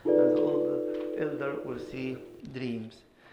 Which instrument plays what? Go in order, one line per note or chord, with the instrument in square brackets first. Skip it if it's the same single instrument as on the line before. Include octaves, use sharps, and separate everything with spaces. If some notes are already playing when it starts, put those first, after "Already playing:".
[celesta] D#4 F4 G#4 A4 B4 D5